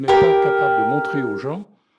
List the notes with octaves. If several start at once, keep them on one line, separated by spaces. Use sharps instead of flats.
G4 A#4